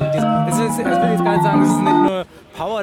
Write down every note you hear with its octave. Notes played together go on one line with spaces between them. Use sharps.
D3 D#5
A3 D#4 F5
D#3
A#3 D#4
G3
C4 F4
F5
F3 G5
C4 F4
A#5
D#3 A5
G3 A#3 D4
G3 A#5
D4 F4 A5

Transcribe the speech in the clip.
Und das ist, also würde ich jetzt gar nicht sagen, das ist nicht nur Power,